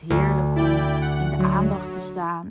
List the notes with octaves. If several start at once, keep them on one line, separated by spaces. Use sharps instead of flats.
D2
E4 D5 G5
F#5
F#3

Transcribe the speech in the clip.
heerlijk om in de aandacht te staan.